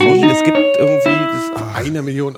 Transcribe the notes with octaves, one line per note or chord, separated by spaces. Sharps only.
F#4
D#4
C#5
E4